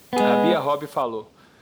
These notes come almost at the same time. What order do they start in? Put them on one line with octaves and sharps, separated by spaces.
B3 G#4 G#3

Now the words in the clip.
A Bia Robb falou: